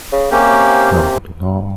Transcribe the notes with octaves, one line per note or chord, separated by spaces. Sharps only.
C#3
C3 A#3 C#4 G4